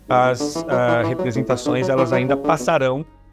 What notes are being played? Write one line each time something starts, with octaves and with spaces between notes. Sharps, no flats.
G#2
B2
D3
E3
F#3
E3
E3
F#3
A2
B2
D3
F#3
E3
F#3
C#3
D3
B2